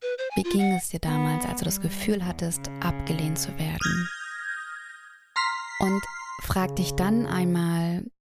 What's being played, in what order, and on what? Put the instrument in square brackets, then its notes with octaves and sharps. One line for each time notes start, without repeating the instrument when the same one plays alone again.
[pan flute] B4
C5
G#5
F4
F#5
[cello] B3
G3
E2
C#3
[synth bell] D#6 F6 G6 G#6 A#6
A#5 C6 F6 B6 C7
[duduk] C#3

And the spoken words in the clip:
Wie ging es dir damals, als du das Gefühl hattest, abgelehnt zu werden? Und frag dich dann einmal,